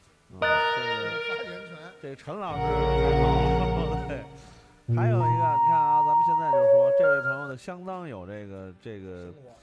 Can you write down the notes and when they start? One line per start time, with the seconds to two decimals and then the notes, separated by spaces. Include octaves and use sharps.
0.42 A#4 D#5 F#6 A6
2.50 A#1 C#3 A#4 F#5
4.88 A#2
5.20 A#5
6.53 C#5
7.04 F6